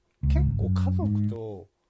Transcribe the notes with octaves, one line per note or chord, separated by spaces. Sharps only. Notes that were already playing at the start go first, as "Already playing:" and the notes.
C#2
G#1
F#2
G#2